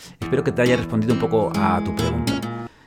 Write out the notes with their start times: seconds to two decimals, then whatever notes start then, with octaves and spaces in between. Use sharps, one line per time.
0.22 E2
0.66 E2 C#4
1.10 E3 C4
1.54 G#3
1.99 A#2 E4
2.27 C#4
2.42 A#2